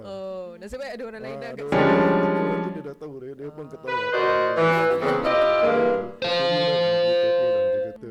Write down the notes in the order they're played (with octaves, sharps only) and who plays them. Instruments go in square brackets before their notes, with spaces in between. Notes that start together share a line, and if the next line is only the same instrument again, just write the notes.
[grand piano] F3 G3 G#3 C#4 D4
[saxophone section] B4
F#4 A#4 C5 D5 D#5
E3
C#3 E3 A3 B3 C4
E4 F4 G4 D#5
G2 E3 G#3 A#3
[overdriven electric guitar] C5 F5